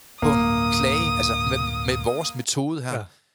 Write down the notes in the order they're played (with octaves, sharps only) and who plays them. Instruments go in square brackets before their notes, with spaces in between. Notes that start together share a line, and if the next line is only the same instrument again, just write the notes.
[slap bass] D1 G2 [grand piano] A#3 [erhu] D#6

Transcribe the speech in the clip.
på en klage, altså med, med vores metode her,